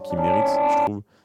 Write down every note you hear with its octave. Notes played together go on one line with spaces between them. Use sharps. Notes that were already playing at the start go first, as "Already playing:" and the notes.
Already playing: G2 F#3
D4
C#4 D#4
G2 E3 C4 D4
B3 C#4